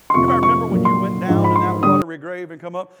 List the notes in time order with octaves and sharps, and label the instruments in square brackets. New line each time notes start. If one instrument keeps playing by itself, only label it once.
[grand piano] C6
F2 C3 F3 C#6
C#6
C#6
A#2 F#3
C6
G#2 F3
B5
C6
D3 G3 D#6